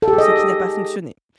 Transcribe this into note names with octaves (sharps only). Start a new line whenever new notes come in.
A4
G4
G#4
D#5